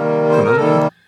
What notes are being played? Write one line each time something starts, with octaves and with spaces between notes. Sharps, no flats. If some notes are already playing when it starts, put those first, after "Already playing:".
Already playing: C3 D#3 G3 A#3
C5
A#4
C3 D#3 G3 A#3 A4